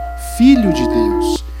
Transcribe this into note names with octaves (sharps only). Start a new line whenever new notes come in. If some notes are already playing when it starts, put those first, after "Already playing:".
Already playing: F5
D#5
D#4
F4
F4
D#4